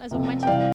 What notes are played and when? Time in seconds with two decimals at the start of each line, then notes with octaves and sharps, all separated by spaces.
0.11 F1 F2 C3
0.43 G5
0.47 C3 E3 G3 D5 F5